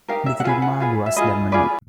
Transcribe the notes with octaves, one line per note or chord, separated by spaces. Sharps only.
D#4 G4 A#4 F5
E5
F#5
F4 G#4 B4 F5
F#5
F4 G#4 B4
E5
F4 G#4 B4 D#5
F4 G#4 B4 D5